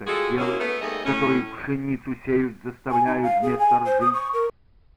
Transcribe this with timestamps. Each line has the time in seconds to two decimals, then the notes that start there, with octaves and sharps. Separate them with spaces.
0.07 G3 G#3 F4 F#4 G#4 A4
0.38 G#3 A#3 C#4 E4 F#4 G#4
0.60 A3 B3
0.82 D#2 G3 A3 G#4 D#5
1.05 A2 C#4
2.91 G#5
3.06 D#4
3.23 F5
3.42 G#4
3.59 G#5
3.85 C5
4.01 D#6
4.14 C#6
4.34 A#4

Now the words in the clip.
отделов, которые пшеницу сеют, заставляют вместо ржи,